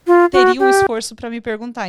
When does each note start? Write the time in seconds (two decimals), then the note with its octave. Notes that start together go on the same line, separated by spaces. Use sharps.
0.07 F4
0.33 F#4
0.59 G4